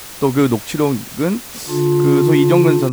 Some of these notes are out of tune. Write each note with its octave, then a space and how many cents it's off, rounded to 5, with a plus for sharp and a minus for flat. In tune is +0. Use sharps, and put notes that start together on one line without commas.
D3 -45 D4 +0 F4 +15